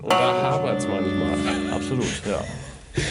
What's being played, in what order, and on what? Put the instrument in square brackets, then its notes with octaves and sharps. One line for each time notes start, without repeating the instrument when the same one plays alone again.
[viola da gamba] B2 [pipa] F#3
[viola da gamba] F#2 G#3 D4